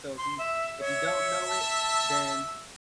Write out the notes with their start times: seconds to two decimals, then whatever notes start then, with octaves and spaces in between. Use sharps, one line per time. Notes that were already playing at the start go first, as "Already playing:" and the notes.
0.18 C6
0.39 E5
0.79 C#5 E5
1.48 A5